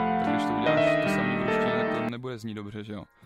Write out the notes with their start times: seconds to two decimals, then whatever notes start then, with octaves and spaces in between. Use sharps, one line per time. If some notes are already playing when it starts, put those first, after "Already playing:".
Already playing: C3 F3 A3 F5 F#5 B5
0.27 D4
0.66 D#3 D#5
0.77 E5
0.87 D#5
1.07 G3
1.48 A#3 A4
1.68 A4
1.87 D#4